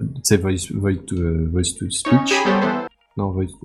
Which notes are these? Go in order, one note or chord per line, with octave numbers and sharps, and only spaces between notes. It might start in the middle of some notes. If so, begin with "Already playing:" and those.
C#4 D#4 C#5
G4 G#4 G#5 A#5 B5 D#6
G3 B3 G4 A4 C5 C#5
E3 B3 A4 C5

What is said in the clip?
tu sais, voice, voice, to, voice to speech, non, voice,